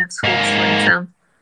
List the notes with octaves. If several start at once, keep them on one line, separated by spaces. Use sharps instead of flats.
G#2 A#3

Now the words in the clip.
wschód słońca